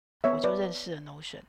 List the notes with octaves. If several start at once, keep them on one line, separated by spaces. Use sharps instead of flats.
B3 C#5 E5
B4 D5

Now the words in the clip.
我就认识了 Notion。